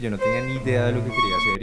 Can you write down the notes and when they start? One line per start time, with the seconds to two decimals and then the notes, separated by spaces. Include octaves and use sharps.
0.19 C5
0.62 A2
1.12 C#6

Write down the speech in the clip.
yo no tenía ni idea de lo que quería hacer